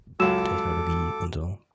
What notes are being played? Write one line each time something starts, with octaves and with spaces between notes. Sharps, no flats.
C#2 F#2 F#4 A4 D6 E6 E7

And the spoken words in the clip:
Technologie und so.